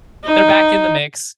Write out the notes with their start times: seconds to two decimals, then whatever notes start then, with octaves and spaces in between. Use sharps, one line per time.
0.24 D#4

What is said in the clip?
They're back in the mix.